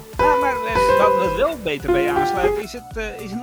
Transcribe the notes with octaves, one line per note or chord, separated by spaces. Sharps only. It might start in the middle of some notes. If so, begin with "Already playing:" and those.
B4
B4
C5
B4
F4
G4
G#4